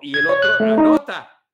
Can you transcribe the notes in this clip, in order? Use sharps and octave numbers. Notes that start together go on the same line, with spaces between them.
G#6
C#5
F#6
A3
D#4